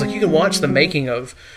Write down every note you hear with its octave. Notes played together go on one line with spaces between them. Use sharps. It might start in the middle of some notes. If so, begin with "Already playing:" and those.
Already playing: G#3 C4
F#3
F#3